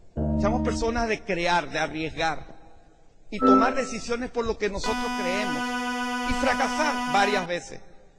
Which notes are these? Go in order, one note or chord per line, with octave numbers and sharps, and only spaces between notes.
D2 D#4
G2 C4 E6
B3 B4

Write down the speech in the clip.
Seamos personas de crear, de arriesgar. Y tomar decisiones por lo que nosotros creemos. Y fracasar varias veces.